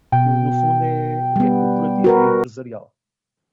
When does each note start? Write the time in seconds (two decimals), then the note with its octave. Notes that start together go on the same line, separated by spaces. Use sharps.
0.12 B2 G5
1.36 G3 B3
2.04 F#4 A#4 B4